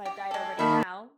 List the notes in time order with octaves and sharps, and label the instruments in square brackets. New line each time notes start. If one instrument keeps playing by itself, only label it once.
[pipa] G4
G#3 A4
[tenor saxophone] D#3 [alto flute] A#3 [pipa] A4 E5 [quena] B5